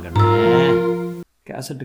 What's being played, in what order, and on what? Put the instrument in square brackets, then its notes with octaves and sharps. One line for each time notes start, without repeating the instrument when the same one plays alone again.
[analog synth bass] G#2 [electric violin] F4 A#4 [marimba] A#5 E6
[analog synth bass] F3